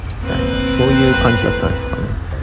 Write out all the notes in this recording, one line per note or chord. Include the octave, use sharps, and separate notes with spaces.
A#3 C4 B4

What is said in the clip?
たいなそういう感じだったんですかね。